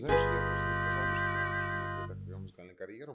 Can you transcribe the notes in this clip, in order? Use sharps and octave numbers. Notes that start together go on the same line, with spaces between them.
G1 F4 G4 G#4 B4 D#5 F#6